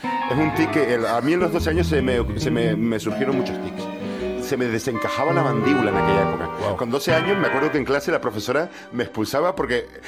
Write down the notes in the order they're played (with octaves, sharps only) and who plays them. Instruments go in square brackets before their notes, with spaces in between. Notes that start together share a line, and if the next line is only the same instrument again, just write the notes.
[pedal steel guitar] B3 [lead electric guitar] C4 [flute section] A#5
[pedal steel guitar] G#5 C#6
[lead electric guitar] G#2 [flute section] F5
[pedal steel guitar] D#3 F4 [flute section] F#4 A4 F#5
[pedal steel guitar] D4 G#4 D6 [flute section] E5
[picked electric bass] G#3
E2
E2
G3
B1
G#2
D#3
E3
[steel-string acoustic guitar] G#3 A3 C5 F#5
F#3 G#3 A#3 C#4 D4 F#4
D4 A#4
G3 A3 B3
F#4 D#5
[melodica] D5 C6
[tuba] C#3
[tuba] G2 [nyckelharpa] F#4
[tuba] E2 [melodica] D4 G4 [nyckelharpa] A#4
[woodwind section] E2 E5 [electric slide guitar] C3 G3 G5 [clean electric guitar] E4 F#4
[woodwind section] E4 G4 [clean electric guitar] B4 [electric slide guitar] D5
[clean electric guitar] G#3 G#4 A#4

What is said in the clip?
Es un tic que el- a mí en los 12 años se me, se me, me surgieron muchos tics. Se me desencajaba la mandíbula en aquella época. Wow. Con 12 años me acuerdo que en clase la profesora me expulsaba porque